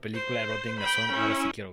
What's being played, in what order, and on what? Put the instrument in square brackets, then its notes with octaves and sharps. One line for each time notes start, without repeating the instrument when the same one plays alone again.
[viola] C5
G5 B5
C#4 E4